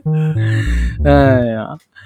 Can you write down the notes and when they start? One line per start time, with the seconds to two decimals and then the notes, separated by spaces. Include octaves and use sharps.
0.05 D#3
0.35 A2
0.66 A#1
0.99 D2
1.25 A2